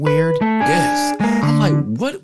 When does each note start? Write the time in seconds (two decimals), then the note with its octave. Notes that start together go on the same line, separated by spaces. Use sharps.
0.06 B4
0.41 A3
0.60 D4 G#4
1.20 G#3 A#3
1.43 D3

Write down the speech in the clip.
weird. Yes. I'm like, what